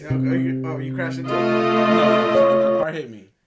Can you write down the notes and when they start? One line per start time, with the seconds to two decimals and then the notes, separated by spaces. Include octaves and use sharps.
0.10 C3
1.28 A3 F4 D#5
2.35 C#5